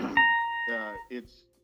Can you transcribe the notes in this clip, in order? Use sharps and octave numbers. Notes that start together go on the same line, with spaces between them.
A#5